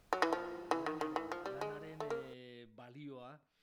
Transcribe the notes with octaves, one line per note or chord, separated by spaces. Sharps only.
F#3
E3
F3
E3
D#3
D#3
E3
F3
G3
G#3
A3
A#3